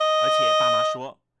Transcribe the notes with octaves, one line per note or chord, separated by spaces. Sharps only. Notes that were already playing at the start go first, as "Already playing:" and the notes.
D#5